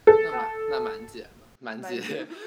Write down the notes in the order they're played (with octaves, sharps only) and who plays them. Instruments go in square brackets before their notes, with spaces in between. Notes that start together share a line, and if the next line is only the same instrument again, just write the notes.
[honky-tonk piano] A4